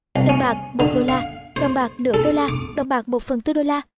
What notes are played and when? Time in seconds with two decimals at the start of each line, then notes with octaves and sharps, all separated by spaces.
0.16 C2
0.29 C#4
0.80 D3
1.08 F5
1.56 C5
2.14 A4
2.48 D6